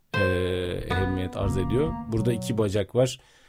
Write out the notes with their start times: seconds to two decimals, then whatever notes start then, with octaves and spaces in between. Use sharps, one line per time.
0.14 C5
0.90 B3
1.42 G#1 C#3 A#3
1.86 D#3 A3
2.16 B2 F#3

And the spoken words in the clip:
e, ehemmiyet arz ediyor. Burada iki bacak var.